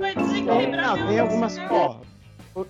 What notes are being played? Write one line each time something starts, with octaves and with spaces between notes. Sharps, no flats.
G2 A3 C#4 F4 G#5 E7
C#3 D#4 C#5 G5
D#2 A2 E3
F#3 D4 D5 E5 D7
D4 F4 F#4 C5 A5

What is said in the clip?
Vai desequilibrar. Tem, não, tem algumas. Ó,